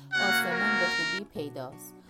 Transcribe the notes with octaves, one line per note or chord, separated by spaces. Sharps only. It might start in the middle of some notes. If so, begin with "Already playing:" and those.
A#3 C#4 F#4 F#5
A#4